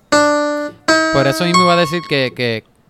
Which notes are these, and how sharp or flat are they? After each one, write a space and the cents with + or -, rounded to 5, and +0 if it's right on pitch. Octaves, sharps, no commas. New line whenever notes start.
D4 +5
D#4 +45
C#6 -20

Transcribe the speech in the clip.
Por eso mismo iba a decir que, que